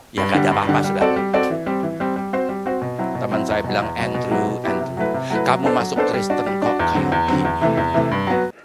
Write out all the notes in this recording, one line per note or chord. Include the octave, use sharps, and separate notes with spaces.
G2
D3 G3
G2
D3 G3
G3
C4 F#4 A4 D5
G3
C4 F#4 A4 D5
E3
G3 C4
E3
G3 C4
G3
C4 F#4 C5
G3
C4 F#4 C5
B2
F#3 C4 E4
B2
F#3 C4 E4
E2
B2 F#3
E2
B2 F#3
B2
F#3 B3 E4 G4
B2
F#3 B3 E4 G4
C3
F#3 A3 E4 B4
C3
F#3 A3 E4 B4
F#3
B3 D4 A4 C5
F#3
B3 D4 A4 C5
G3
D4 F#4
G3
D4 F#4
E2
D3 F#3 C4
E2
D3 F#3 C4
E2
C3 E3 A3
E2
C3 E3 A3
G2
F#3 B3 F#4